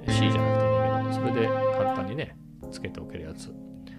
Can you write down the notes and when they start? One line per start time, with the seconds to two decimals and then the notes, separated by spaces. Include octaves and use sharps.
0.08 A2 C4